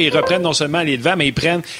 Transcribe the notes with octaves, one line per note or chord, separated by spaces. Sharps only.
B4
C5